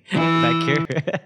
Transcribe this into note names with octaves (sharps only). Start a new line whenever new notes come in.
E3